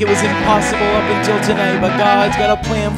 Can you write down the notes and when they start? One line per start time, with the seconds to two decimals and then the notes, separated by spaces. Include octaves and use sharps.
0.07 B3 G#4
0.15 E4
0.23 E3 C#4
0.32 E4
0.40 G#2 C#4
0.51 C#4
0.56 B3
0.62 C#4
0.74 B3 E4
0.90 B2
1.06 B3
1.23 G#3
1.39 E2
1.56 B3
1.72 G#2
1.89 B3 E5
1.99 G#5
2.05 B3 F#5
2.21 E3 F#5
2.31 G#5
2.39 F#5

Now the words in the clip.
it was impossible up until tonight, but God's got a plan